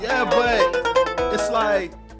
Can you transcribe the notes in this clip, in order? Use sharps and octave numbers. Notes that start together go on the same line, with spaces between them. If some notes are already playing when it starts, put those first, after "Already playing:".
D3
A#3 C#5
F3
C5
F3 B4
A#4
F3 C5
A4
B3 E4
G#3
D3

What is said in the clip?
yeah, but it's like